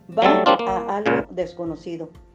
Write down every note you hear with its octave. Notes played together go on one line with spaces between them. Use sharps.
F#3 G3 A3 A4
F#3 G3 A#3 C4 D4 F4
A#3
C#2 A#2 C#3